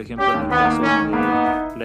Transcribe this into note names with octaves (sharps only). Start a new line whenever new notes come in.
C#4 G4
D#2
D#3 B3
A#3
D#3 C#4
D#3
A#3 B3
D#4
E4